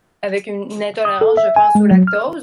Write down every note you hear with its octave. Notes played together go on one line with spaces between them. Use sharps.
D#6
A4
E5
G#5
G#3
F#3
F6